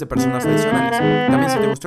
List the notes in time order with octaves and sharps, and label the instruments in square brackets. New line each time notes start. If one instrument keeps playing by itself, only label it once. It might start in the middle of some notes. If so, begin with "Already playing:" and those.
[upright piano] C3 [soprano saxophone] B3
[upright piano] D#3 G#3 [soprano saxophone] A3
[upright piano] C3 [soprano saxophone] A#3
[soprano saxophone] A#3
[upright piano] D#3 G#3 [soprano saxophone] B3
[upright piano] C3 [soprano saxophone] C4
[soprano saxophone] C#4
C4
[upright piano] G#3 [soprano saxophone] A3